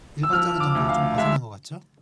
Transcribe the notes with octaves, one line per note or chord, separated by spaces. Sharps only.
E6
F3 F6
D6
D2
F5
G#3 E5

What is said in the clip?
일반적인 정도로 좀 벗어난 것 같죠?